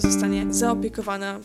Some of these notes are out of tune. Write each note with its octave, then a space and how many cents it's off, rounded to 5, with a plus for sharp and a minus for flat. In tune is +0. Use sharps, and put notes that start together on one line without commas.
G3 +0 D4 +0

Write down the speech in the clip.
zostanie zaopiekowana